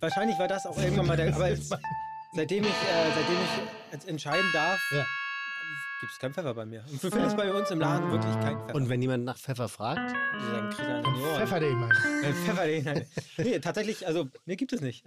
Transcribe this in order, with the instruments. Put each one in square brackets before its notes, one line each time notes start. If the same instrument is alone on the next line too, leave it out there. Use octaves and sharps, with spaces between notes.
[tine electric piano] G5
D2
A5
[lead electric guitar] A3 B3
[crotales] C#6 F6 G#6 C#7 F7
[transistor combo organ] G#3
D5
D3
F3
A2
[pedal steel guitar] B3
C#5
G#3
D4
C6
G4
F4
G6
D4
F3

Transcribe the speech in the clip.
Wahrscheinlich war das auch irgendwann mal der. Aber seitdem ich, äh, seitdem ich jetzt entscheiden darf, Ja. Gibt es keinen Pfeffer bei mir. Und du findest bei uns im Laden wirklich keinen Pfeffer. und wenn jemand nach Pfeffer fragt? dann kriegt er einen Dann an die Ohren. Pfeffer, den meine. Pfeffer, den, nee, tatsächlich, also, nee, gibt es nicht.